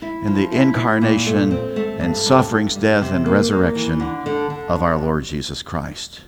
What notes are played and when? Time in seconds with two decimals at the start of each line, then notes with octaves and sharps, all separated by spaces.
0.02 E4
0.27 F3
0.52 E4
0.76 E4
1.02 A#2
1.26 A3
1.51 C4
1.76 A3
2.01 G2
2.26 G2
2.51 G2
2.75 G3
3.01 C3
3.26 A#3
3.51 A#3
3.75 E3
4.00 D3
4.26 D3
4.50 D3
4.75 D3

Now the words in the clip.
in the incarnation and sufferings, death, and resurrection of our Lord Jesus Christ.